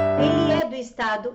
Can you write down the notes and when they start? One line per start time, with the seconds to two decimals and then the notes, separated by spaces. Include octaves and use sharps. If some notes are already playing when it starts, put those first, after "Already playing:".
Already playing: G2 E5
0.17 D3 A3